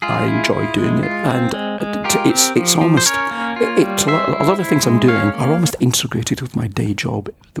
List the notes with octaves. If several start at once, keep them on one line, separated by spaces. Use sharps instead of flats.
G#3 F4 G#4
E4
E4
G#3
F4
C4
G#3
G#3
F4 G4 A#4
C4
F3
F3
C5
C#4 A#4 C#5
A#3
F4
G3
G#3 C5 E5
E4
E4
G#3
C#4 C#5 F5
A#3